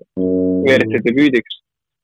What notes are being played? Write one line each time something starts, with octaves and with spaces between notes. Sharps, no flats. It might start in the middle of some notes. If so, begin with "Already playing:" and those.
F#2
A2